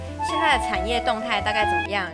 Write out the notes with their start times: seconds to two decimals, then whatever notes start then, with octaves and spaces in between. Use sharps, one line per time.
0.19 A5
0.29 C#6
0.40 A5
0.61 F#5
0.75 E5
0.89 F#5
1.03 E5
1.17 E5
1.31 F#5
1.46 G#5